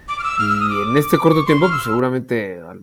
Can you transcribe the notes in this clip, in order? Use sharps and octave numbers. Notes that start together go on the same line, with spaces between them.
D6
F6
E6
F6
E6
D#6
D6
C#6
C6
F6
E6